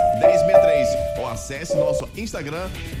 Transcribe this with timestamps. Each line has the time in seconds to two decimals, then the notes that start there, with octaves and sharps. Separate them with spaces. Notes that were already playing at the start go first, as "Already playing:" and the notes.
Already playing: D#5 F5
0.23 D5 E5
0.54 D5 E5
1.70 C#5
1.75 C5 D5